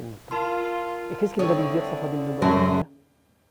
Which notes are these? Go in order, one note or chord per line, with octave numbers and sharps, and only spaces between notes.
F4 A#4 A5 C6
D3 C4 E4 C#5 D#6
F#2 F#3 A3 A#4 E5 A5 C6